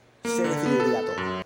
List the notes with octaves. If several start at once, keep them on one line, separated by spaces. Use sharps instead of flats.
A#3
D3
B3
A4
F#2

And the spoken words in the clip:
se decidiría todo.